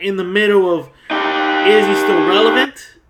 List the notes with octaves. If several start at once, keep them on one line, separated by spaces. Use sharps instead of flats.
D#4 G4